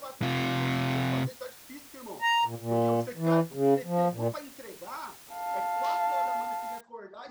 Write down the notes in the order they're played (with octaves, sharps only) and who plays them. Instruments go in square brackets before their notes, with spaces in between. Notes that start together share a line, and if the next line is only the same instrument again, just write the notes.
[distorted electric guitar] C3 F4
[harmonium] A#5
A#2
A#2
E3
C#3
F3
A#2
[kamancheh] F5 A5